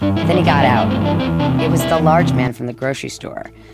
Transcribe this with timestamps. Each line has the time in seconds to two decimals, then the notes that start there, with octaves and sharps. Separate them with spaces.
0.02 G2 D4
0.16 E4
0.22 E3
0.31 D4
0.41 G2
0.47 C4
0.61 A3 D4
0.76 E4
0.81 G2
0.91 C4
1.01 E3 D4
1.20 E2 C4
1.39 C3 D4
1.59 E2 E4
1.79 E3 E4
1.99 E2
2.19 C3